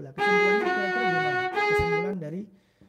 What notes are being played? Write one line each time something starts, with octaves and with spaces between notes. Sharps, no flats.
G#4
F#4
G#4